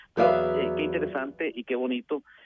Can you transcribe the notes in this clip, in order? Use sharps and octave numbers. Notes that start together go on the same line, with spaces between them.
E2 F#3 B3 D5 E5 F5